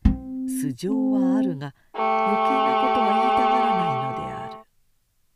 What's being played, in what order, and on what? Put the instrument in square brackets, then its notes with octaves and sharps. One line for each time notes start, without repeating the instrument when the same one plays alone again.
[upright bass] C4
[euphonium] C4
[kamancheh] A3 G4